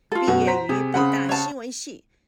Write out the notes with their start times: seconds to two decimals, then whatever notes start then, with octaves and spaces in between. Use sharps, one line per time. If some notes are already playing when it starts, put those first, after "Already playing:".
0.12 F4 A4
0.28 F#2 B2 F#4
0.47 C5 A#5 B6
0.69 C3 G#4
0.94 C#3 C4 F#5 B5 D#6
1.29 C#5 A5